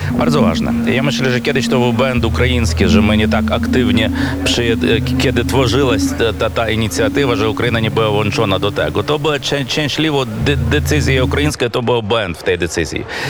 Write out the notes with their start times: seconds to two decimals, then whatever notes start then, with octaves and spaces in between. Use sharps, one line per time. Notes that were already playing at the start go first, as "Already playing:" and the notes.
Already playing: F#2 D3
0.10 B3
0.24 A#3
0.37 A3
0.51 A#3
1.48 A#3
2.17 E2 B2
2.81 G#3
2.85 A3
3.54 A#3
3.66 C4
3.76 B3
3.99 C#4
4.23 C#4
4.46 C4
4.69 B3
4.90 E2 C3 C4
5.13 C4
5.37 C#4
5.60 D4
5.83 C#4
6.06 C4
6.96 C#4
7.05 D4
7.12 C#4
7.66 F#2 C#3
8.34 D4
10.41 E2 C#3
10.97 D4
11.09 C#4
11.26 C#4